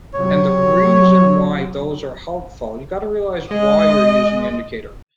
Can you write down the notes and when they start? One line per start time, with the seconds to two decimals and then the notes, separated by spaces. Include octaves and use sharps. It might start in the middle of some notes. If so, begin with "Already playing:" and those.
0.14 C3 F#3 C#5
3.51 G#3 D#5